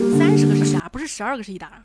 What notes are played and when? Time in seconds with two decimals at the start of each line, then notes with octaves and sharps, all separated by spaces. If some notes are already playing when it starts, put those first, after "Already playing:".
Already playing: G3 A#3 G4
0.12 D3